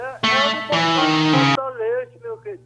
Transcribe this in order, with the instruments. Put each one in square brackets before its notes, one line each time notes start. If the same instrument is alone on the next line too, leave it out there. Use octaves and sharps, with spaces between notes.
[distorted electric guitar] A3
E3
D#3
C#3